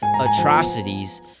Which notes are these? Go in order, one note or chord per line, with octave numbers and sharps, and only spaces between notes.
G#2 G#5
A#5
G#2
G#5
F3 G#5
B3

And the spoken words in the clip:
atrocities,